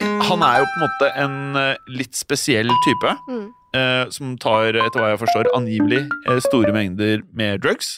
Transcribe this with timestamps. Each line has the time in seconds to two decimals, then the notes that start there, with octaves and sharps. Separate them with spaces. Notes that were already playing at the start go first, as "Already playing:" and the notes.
0.01 G#3
0.42 E6
0.55 G5
2.69 B5
4.54 B5
4.81 C6
4.98 F#6
5.28 F5
5.45 B4
5.80 D4
5.96 F#6
6.11 F6
6.28 D6
6.45 C#5
6.64 D5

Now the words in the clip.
Han er jo på en måte en eh, litt spesiell type. Mm. Eh, som tar, etter hva jeg forstår, angivelig eh, store mengder med drugs.